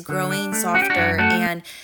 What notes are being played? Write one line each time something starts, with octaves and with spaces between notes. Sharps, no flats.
D3
D4
A3
C#4 F#4
G4
D4 F#4
F#2
A3 F#4 A4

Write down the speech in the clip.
growing softer and